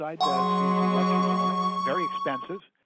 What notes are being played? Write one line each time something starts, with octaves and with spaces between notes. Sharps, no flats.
F#3 G#3 F#5 C6 C#6